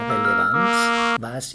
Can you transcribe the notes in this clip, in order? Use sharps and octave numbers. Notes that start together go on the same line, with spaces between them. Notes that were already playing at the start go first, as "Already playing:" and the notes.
Already playing: A#3
E6
F6
E6
A#3 D6
C#6